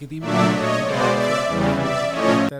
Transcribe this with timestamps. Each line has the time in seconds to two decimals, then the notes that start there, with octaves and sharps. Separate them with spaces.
0.20 A#2 F#3 A3 D4 D5 E5
0.52 C#5 D#5
0.84 B2 G#3 B3 C5 D5
1.14 D5 E5
1.46 E2 C#3 E3 G3
1.77 D5 E5
2.09 A2 F3 A3 C#4 C#5 D#5